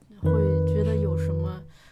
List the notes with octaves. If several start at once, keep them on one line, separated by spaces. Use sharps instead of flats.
F2 D#3 B4